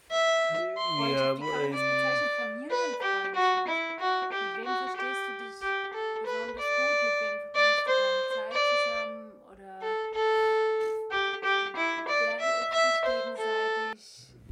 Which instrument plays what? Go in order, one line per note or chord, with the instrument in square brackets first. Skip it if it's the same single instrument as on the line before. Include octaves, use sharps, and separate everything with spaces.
[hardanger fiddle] E5
C6
B5
D5
B4
G4
F#4
E4
F#4
G4
F#4
G4
G4
A4
B4
D5
D5
C5
D5
A4
A4
G4
G4
E4
D5
E5
E5
C5
A4